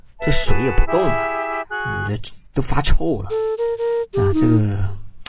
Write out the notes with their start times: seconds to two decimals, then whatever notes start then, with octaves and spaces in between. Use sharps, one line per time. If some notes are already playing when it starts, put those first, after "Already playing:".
0.20 B4 E5 A5
0.46 F#4 G#4 B4 A5
0.87 E4 G4 G#4 E5
1.69 F#4 G#4 C#6 F#6
3.30 A4
3.58 A#4
3.78 A#4
4.14 G4
4.34 D#4